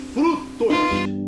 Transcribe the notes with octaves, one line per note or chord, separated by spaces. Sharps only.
D#4 F4 B4